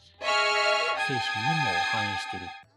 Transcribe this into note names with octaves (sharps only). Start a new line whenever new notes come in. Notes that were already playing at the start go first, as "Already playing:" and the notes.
G#4 D#5 E5 G#5 C#6 F6
G5 A5 D#6 G#6 C7